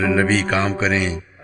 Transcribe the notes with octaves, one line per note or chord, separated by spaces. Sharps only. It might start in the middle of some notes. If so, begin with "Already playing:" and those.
G3 F#4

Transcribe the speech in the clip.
نبی کام کریں